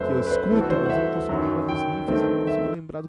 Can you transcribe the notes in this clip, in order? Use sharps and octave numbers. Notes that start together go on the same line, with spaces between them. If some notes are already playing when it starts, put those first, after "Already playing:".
Already playing: F#2 F#3 A3 B4 C5 E5
B4
B4
C5
G2 E3 A3 C4 A4
F#4
C5
F#5
E5
F#2 D#3 F#3
G5
G2 D#3 A3 C4
E5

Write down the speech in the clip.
que eu escuto, mas eu não consigo lembrar dos riffs, eu não consigo lembrar do